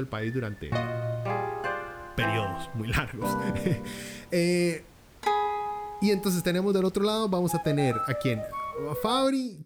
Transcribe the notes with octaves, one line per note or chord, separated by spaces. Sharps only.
A6
A#2 F4 F#4 D#5
G3 F4 G#4
F4 C5 D5 F#6
E3 C4 C5
C3 G3 A#3 D4 B4
G#4 B5
G#5
D#5
G5
E6
D5
D5
D#5
C#6
A#4
B4
F#5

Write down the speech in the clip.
el país durante periodos muy largos. Eh, y entonces tenemos del otro lado, vamos a tener a quien, a Fabri,